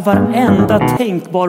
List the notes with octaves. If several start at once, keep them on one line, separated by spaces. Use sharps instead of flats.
G2 A#2 G#3 B3
C#2 G2 C#3 E3
G#2
G#2
B2 D#3